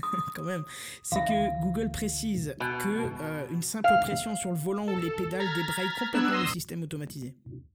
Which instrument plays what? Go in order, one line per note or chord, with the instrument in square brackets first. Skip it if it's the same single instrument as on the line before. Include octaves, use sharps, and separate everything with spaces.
[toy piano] D#6
[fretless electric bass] D2 D3 E3 [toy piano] E5 F5
[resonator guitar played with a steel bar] B2
F5
[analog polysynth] A4
A#5 F6 G#6 A6 B6
B3 D4 E6 F#6 G#6
C6 D#6 E6 A#6 C7